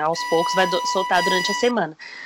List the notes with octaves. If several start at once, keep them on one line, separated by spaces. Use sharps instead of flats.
B5
B5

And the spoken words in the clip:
Aos poucos vai do- soltar durante a semana.